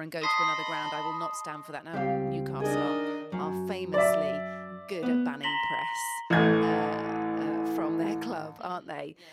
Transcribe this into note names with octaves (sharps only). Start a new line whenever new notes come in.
D#5 A5 B5 C6 B6 C7
C#2 G3 C4 G4 F5
D#3 D4 G#4 D#5
F#2
D5 E5
B3
A#5 C6 A#6 B6 F#7 G7
A1 E3 A3 G#6